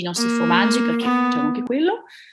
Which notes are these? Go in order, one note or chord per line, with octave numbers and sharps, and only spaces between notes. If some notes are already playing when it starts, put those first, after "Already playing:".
A#3
B3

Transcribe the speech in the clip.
i nostri formaggi, perché facciamo anche quello,